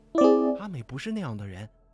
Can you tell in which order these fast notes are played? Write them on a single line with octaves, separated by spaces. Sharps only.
E4 D5 C4 G#4